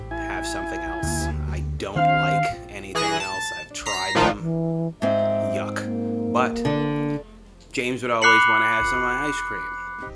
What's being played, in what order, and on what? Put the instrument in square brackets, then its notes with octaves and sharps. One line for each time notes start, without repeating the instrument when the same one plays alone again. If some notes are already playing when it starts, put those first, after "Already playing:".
[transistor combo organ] E4 G#5
[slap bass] D2 A#3
[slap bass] D#3 D4 [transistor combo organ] C4 C5 [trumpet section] F5
[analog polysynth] E3 G#4 F#6 A#6 E7
A5
A#5 B6 C7
A2 D#3 F3 D4 D#4 F4
[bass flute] E3
[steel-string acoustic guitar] G#2 C4 [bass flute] E5
[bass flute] A#3
[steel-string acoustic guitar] D3
[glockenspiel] B5 D6 F#6 C7 C#7 F#7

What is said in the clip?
have something else. I don't like anything else. I've tried them. Yuck. But James would always want to have some of my ice cream.